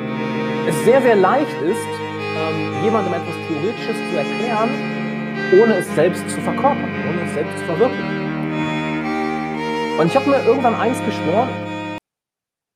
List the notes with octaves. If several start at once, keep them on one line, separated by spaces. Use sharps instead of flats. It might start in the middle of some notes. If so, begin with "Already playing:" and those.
Already playing: D2 C3 D#3
A#4
G#2 D#3 A#4
G#4
G4
G#4
D2 D3 F3
G4
G2 D3 F3 G#3
A#3
G#3
G3
D#2 D#3
D#4
G4
A#4
G#2 F3 G#4
D#4
D#4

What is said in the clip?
es sehr, sehr leicht ist, ähm, jemandem etwas Theoretisches zu erklären, ohne es selbst zu verkörpern, ohne es selbst zu verwirklichen. Ja? Und ich habe mir irgendwann eins geschworen,